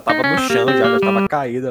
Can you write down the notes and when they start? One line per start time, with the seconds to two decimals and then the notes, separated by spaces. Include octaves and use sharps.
0.09 D#4
0.24 C#4
0.37 C4
0.50 A#3 G4
0.68 C4
0.73 G4
0.84 A#3
0.96 G4
1.03 G3